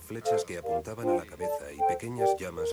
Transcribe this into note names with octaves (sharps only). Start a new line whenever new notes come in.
A4 C5 F5
G4 A#4 D5 F5
D4 F4 C5 G5
A4 D5 A5
A4 C5 G5
G4 A#4 D5 G5
A#4